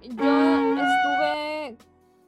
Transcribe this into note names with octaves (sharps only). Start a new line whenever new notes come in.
C#4 A#4
F#5